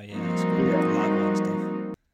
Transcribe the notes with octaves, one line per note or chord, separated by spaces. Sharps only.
F3 G3 A#3 C4 D#4 F#4